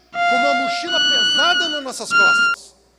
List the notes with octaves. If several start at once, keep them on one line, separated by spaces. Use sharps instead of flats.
F5
F#6
F6